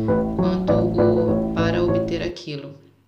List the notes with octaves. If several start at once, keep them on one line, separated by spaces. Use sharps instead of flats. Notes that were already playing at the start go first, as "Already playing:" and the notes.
Already playing: A2
A1 B4
F#3 C#5
A1 B4 D5
A2 B4 D5
B4
A1 C#5
A1 B4
A1 C#5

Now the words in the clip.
quanto o para obter aquilo.